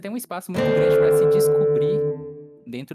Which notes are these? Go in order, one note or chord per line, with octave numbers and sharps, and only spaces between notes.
D#2 D3 C4